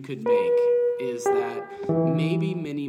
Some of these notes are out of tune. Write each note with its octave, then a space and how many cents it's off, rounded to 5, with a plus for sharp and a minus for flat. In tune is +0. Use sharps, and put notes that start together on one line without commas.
B4 -35
G4 +25
E3 -15